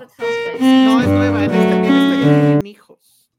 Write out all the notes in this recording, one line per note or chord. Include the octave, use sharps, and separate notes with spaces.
A#4
C4
G2
F#3 A3
C#4
D3